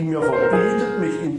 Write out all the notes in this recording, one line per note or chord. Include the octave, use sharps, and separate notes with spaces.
A#4
C5
A#4
G#4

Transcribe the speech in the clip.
mir verbietet, mich in